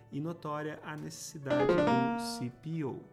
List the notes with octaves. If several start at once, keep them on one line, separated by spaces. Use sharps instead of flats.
D4
G#4
F3
D4
A#3